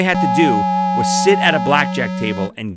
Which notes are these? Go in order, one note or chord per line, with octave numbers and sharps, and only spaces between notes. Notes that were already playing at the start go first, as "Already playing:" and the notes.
F#3 G#5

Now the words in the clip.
had to do was sit at a blackjack table and